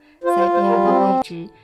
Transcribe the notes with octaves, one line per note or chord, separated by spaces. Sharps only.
F4 C5
C5
G3 C5
A#4
C4 G#4
G4